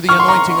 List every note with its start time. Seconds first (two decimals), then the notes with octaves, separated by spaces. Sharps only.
0.09 C#6 F6
0.20 C6
0.28 A#5 C#6